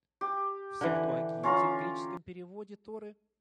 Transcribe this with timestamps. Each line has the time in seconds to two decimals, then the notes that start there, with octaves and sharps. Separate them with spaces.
0.21 G4
0.81 D3 E3
1.43 C#4 F4 A#4